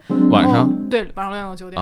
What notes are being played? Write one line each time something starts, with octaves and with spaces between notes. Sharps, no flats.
F#3 G#3 C4 D4